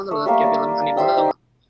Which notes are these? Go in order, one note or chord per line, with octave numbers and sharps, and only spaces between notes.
A3
G3 A3 A#3 E5
A#4 D5
A5
G4 C5 E5 G5
D#4 C5 E5